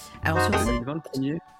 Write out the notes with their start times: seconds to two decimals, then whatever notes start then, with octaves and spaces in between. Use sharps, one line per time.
0.23 F#2
0.35 D#4 F#4 C5
0.53 F2 G#3 A3 D4 G5 D#6
0.66 G#1 D5 C6